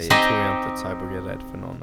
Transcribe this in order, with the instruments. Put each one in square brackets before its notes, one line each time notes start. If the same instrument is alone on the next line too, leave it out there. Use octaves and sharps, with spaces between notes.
[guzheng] C4 D#4 G4 D#5 G#5 C6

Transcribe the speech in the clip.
Sen tror jag inte att Cyborg är rädd för någon,